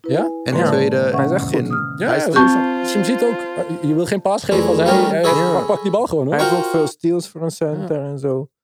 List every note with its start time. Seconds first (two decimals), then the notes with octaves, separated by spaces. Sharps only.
0.04 E4 B4
0.18 G#5
0.51 A2 D3 G#3 A#3 B4 C6
0.63 C5 D5 A5
1.11 C3 D#3 C#4 E5 F#5 C#6
1.70 D#6 F6
2.36 C4 F4 C5 A5 C#6 G6
4.51 F2 E3 G#3 A3 D4
4.86 G3 A3 C#4 D#4 G4 A#4
5.24 G#4 A4 C#5 D#5 G#5 B5
6.39 F4 F#4 A#4 C5 G5 C#6